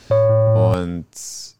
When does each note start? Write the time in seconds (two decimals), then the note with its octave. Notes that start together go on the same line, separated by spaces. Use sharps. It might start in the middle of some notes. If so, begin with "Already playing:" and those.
0.10 A2 C#5
0.29 A2
0.47 A2